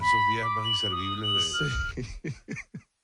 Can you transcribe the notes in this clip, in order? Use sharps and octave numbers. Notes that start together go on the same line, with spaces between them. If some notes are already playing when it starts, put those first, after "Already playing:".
B5
D6
F#7
D#6
F#7
F6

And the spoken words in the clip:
Esos días más inservibles de... Sí.